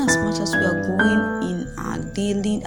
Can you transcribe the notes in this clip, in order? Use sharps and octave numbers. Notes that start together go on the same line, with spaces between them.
E3 A6
G2 G#6
A3 G6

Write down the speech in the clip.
as much as we are going in our daily